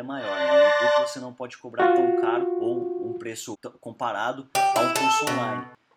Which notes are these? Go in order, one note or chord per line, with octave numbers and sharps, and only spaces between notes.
D5 A5 C6 F#6 A6 A#6
F4 F#4
G4
E4
A4
B2